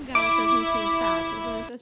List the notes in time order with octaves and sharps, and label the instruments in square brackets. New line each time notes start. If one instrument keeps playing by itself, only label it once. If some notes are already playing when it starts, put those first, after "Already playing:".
[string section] E4 [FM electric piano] D6